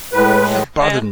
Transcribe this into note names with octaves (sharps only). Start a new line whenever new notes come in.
A2 G#3 B4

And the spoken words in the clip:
that bothered Yeah.